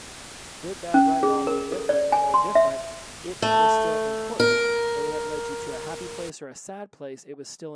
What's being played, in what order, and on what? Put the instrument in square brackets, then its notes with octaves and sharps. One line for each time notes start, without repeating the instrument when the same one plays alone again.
[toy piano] C#4
G#4
A#4
A4
D5
G#5
C6
E5
[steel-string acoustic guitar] A3
A#4